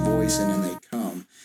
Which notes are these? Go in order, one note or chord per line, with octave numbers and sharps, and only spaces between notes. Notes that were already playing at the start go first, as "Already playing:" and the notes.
Already playing: C2 C3 F3 D#4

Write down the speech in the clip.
voice and they come.